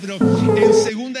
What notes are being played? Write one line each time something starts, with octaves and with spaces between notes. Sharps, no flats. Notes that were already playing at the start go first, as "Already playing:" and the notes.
A2 F3 G#3 B3 A4
A4
G#4
A4